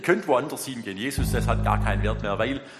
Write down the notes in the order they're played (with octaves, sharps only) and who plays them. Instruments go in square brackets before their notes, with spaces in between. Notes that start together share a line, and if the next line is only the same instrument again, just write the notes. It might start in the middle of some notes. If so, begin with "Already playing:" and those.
[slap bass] G#1